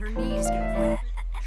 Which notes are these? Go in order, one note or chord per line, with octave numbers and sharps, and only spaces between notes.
A2 E3 C5
D5
F5
E5
A2 E3 D5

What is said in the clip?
her knees gave way.